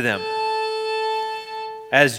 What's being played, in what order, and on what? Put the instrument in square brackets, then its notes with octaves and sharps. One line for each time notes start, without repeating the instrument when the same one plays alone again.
[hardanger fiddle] A4 A5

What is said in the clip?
them. As